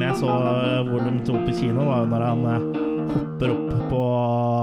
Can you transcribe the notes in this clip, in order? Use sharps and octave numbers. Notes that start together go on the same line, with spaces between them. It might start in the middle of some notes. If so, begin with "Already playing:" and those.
Already playing: F3
G4
A#2
G#4
C2
F4
C2 D4
C2
C4
A#2
F3 F4
A#2
F3
D#2
D#3
D#2
D#3 D4
D#2
D4
D#2
D#3 D4
D#2
C4